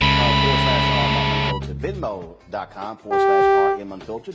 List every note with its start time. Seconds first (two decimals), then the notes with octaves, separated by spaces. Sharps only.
0.01 C#2 C#3 A3 B5
3.11 G4